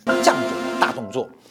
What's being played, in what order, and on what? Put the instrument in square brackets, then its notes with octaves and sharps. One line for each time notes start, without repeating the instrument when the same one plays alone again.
[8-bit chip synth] A#3 C4 F4 [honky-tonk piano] C5 E5 F6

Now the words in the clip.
降准的大动作，